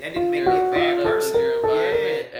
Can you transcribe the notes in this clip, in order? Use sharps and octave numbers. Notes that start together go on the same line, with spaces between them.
F4
F#4
F4
A4
A#4
A4
A#4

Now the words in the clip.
That didn't make You're me a a bad product person. of your environment Yeah.